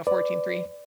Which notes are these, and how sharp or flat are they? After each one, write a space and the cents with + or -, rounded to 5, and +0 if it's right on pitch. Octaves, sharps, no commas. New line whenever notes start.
B4 +30 D5 +0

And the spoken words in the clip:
a 14-3